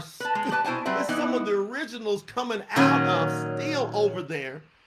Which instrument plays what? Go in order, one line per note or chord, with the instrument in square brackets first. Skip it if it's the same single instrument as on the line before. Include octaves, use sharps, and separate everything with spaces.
[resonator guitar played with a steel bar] B4 A5
G#3
G4 B4 A5
B2 E4 C5 G#5 A5
F#3 G3 C4 B4 E5
E3 B3 D#4 E4
A#2 D#3 F#3 A#3 C#4